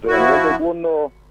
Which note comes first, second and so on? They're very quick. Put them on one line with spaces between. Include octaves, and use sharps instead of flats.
F#4 E4 F3